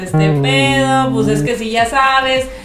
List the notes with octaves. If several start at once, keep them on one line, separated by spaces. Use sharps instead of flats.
D#3
D3
C#3
C3
C#3
D3